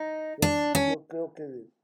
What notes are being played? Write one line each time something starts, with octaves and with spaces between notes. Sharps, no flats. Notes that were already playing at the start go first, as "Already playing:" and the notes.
Already playing: D#4
D4
C#4